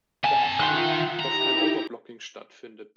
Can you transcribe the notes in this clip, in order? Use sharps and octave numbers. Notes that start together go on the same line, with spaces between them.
C3 G#5 A5
D#3 F4 E5 F#5 G5 C6 F#6
D#4 E4 G4 A#5